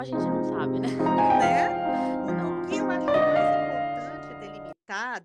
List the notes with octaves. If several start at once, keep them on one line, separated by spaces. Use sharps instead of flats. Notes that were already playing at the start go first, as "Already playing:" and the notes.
Already playing: C3
F3 G#3 C4 D#4
C3
F3 G#3 C4 D#4
A#5
G#5
G5
F3 F5
C4 D#4
F3
C4 D#4
D5
D3 D#5
F5